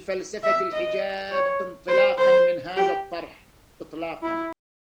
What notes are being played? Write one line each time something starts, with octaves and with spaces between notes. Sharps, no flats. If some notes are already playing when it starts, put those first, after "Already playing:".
E5
D#5
C#5
C5
C5
G4
E4